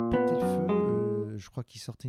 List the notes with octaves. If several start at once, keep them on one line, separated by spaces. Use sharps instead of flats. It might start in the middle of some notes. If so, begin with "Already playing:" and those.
Already playing: A#2
B3
F#2
G#3